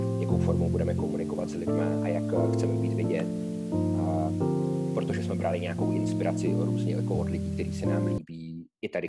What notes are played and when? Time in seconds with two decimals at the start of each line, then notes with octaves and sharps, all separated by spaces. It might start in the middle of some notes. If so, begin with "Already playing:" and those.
Already playing: A2 F3 C4 G4 C5
0.30 F2 C3 F3 A3
0.98 D3 A3 D4 G4
1.67 A2 A3 D4 A4 D5
2.36 A2 A3 C4 F4 A#4
3.04 F3 A3 D4 A4 D5
3.72 G2 F3 A#3 D#4
4.40 D3 F3 C4 G4 A#4
5.09 G2 F3 A#3
5.77 A2 F3 A3 D#4
6.46 A#2 G3 D4
7.14 F2 D#3 G3
7.83 A2 G3 D4 F4 C5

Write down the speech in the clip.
jakou formou budeme komunikovat s lidmi a jak chceme být vidět. Protože jsme brali nějakou inspiraci různě jako od lidí, kteří se nám líbí i tady